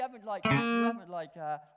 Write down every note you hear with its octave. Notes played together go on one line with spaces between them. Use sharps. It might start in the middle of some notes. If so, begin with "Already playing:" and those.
A3
C#3
A#3